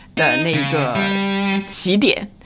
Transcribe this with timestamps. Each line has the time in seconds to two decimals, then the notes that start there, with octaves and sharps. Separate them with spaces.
0.18 D#4
0.54 C#3
0.95 G3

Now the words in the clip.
的那个起点。